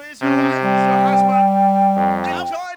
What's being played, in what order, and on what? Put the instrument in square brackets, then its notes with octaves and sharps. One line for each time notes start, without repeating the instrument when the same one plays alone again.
[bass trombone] C3 [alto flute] C#4
[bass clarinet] G3 [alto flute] G5
[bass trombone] F2